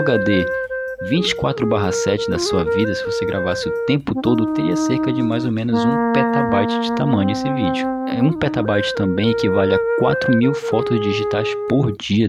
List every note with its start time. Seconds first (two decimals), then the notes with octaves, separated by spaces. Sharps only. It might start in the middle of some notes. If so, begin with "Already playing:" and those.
Already playing: C5
0.69 C5
0.98 C5
1.17 G#4
1.28 A#4
1.57 G#4
1.87 A#4
2.17 A#4
2.35 F4
2.46 G#4
2.65 A#4
2.85 C5
3.05 A#4
3.34 C5
3.63 A#4
4.14 C4
4.23 D#4
5.70 A#3
7.17 C4
8.29 F4
8.35 D#4
8.65 C5
8.95 A#4
9.18 C5
9.23 A#4
10.13 C5
10.42 A#4
10.62 A#4
10.72 G#4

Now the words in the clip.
HD 24/7 da sua vida, se você gravasse o tempo todo, teria cerca de mais ou menos 1 petabyte de tamanho esse vídeo. 1 é, petabyte também equivale a 4 mil fotos digitais por dia